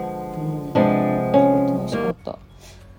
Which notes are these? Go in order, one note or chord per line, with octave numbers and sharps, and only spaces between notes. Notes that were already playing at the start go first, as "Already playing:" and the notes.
Already playing: D3 F3 G#3 B3
C3 F3 G#3 B3 D4
C#4
D#3 G3 A#3